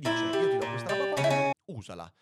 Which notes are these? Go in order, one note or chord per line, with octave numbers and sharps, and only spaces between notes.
A#2 E4
G3
A#2
G3
C#3 C#4
E4
C#4